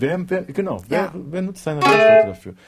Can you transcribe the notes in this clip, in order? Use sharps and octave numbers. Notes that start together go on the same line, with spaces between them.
A3 C#4 F#4 G#4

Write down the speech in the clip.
Wer, wer genau, wer, Ja. wer nutzt seine Reichweite dafür?